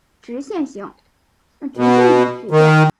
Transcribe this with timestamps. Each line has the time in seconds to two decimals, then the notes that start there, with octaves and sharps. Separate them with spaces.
1.77 B2
2.51 D#3